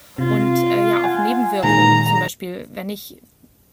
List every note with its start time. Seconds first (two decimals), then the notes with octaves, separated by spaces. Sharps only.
0.18 C3 F4
1.04 F#5 G#5
1.63 A#2 D#3 G#3 A#5